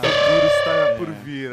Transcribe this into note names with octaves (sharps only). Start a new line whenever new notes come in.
C#5 D5